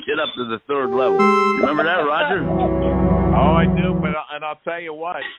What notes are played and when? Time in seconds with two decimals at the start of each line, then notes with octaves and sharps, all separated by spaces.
0.81 G4
1.19 G#3 C6 E6
2.35 F#1 C2 E3 F#3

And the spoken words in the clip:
up to the third level. Remember that, Roger? Oh, I do, but and I'll tell you what.